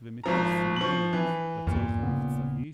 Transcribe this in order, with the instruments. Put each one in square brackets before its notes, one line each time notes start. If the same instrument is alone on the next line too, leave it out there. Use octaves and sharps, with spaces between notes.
[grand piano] G#1 F3 A#5
F3 C#6 F#7
E3
[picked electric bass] E2 G2 [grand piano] A#2
[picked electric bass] D#1 C#3 B3